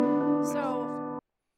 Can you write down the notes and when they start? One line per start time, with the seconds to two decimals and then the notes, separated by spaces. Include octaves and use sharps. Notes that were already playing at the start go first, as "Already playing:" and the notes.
Already playing: B3 D4
0.21 D4